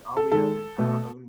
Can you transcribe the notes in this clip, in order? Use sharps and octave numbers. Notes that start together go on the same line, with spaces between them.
A4
D#3 G#3 A4
B2 A3